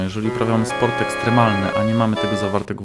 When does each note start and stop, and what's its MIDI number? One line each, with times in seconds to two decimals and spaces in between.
0.24 0.64 47
0.68 1.72 44
0.68 1.72 53
0.68 1.72 61
0.68 1.72 74
0.68 1.72 80
1.72 2.04 73
2.14 2.50 64
2.14 2.50 68
2.14 2.50 74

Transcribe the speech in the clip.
jeżeli uprawiamy sport ekstremalny, a nie mamy tego zawartego